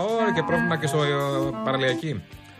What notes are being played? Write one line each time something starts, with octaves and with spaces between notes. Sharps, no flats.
A#3
F#2
A#3
A#2
C#3
F4
E4
A3
C4
E4